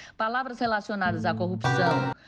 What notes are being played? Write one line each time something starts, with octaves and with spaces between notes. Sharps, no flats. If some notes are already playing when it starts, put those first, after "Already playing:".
A2 A3
C3 C#4 F#4 G4 B4
C4 A#4